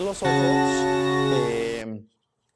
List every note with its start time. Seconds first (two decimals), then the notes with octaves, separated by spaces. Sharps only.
0.24 C#3 F#4 A5 A#6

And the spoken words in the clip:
los ojos, eh,